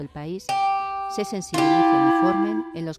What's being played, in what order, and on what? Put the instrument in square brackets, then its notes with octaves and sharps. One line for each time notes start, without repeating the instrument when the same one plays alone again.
[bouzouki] G4
[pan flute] E4 [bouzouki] F4 G4